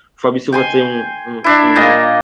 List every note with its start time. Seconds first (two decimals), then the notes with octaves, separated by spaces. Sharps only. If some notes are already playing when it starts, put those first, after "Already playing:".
0.52 G5 G#5 C6
1.44 D4 E4
1.76 A#2 A#3 D#5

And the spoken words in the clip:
Fábio Silva tem um, um, um